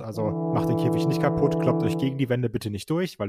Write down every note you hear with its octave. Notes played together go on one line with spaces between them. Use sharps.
D3 E3